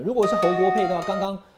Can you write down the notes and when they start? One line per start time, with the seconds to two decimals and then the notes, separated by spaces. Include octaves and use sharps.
0.22 D#5
0.42 F#4
0.78 F5
1.02 D#5